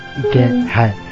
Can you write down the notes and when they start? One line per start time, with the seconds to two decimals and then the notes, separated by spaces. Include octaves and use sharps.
0.23 G#4
0.36 C4
0.50 B3